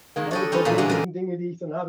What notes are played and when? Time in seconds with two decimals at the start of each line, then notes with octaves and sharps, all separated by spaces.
0.16 D#3 G#3 A#3
0.31 G3 D4 A4 C#5 D#5
0.52 G3 C#4 D#4 F4 B4
0.65 E2 A#2 E3 G#4 F5
0.78 D3 E3 G#3
0.89 C#3 A#4